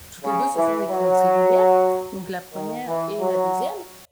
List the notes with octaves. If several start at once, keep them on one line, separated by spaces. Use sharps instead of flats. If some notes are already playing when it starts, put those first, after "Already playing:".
C#3
E3
F#3
D#3
E3
F#3